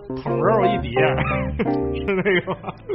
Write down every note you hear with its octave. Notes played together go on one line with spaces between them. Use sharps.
C3
A#3 F4 C5
C3
A#3 F4 C5
D2
C3 G3 C4 G4
D2
C3 G3 C4 G4
D2
C3 A#3 D4 G4
D2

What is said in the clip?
桶肉一碟，是那个吗？